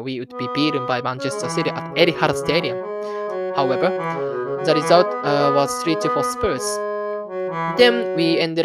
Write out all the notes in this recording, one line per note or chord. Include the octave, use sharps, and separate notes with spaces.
B3
C#4
G#3
E3
E3
E3
C#3
B2
C#3
E3
F#3
G#3
G#3
F#3
F#3
E3
C#3
B2
C#3
F#3
B3
E3
G#3
B3
G#3
B3
B3
G#3
B3
B3
B3
G#3
F#3
E3
F#3